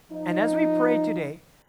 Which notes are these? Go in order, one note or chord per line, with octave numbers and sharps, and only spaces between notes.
F3 D#4